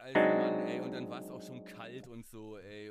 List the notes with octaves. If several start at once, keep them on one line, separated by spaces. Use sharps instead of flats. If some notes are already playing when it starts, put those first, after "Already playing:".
F#3 G#3 C4 D4 D#4 F#4